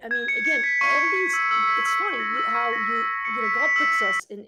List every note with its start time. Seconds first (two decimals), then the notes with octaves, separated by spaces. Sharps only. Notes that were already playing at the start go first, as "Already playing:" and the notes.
0.11 G#6
0.28 C#7
0.46 C#7
0.64 B6
0.81 C#6
0.98 C#6
1.16 B6
1.33 E6
1.51 E6
1.67 B6
1.86 E6
2.03 C#6
2.19 A#6
2.37 E6
2.55 C#6
2.73 A#6
2.89 A#6
3.07 A#6
3.25 C#7
3.41 B6
3.59 B6
3.76 E6
3.93 B6